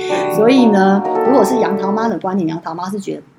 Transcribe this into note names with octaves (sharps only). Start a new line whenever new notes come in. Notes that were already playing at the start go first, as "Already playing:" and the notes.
Already playing: A3 F#4
G3 D4
F#3 A#3 D4
F#3 A#3 D#4 A#4
A4
G4
A4
A3 D4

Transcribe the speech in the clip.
对， 所以呢，如果是杨桃妈的观点，杨桃妈是觉得